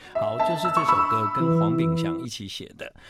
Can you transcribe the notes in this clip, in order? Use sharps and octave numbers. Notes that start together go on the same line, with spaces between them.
E5
E5 A5
E6
C#6
B5 E6
E3
E3